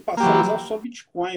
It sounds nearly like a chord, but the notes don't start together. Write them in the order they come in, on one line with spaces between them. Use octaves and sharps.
A#3 G4 F#3 E3